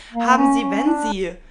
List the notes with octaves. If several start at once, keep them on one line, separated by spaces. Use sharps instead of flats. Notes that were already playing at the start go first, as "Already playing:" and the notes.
A#3
C#4
C#4
D4